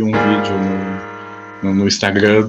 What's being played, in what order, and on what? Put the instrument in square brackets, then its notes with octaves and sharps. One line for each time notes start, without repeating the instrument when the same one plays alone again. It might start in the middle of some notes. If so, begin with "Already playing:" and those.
[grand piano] G#2 G3 A#3 F4 G#4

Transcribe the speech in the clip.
um vídeo no, no, no Instagram